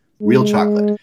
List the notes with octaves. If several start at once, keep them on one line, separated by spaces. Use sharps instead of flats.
G#3